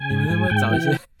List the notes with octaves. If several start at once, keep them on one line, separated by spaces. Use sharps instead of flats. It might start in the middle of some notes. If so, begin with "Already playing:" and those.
Already playing: G#5
G#2
G#2
G#2 G5
E3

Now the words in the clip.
你们能不能找一些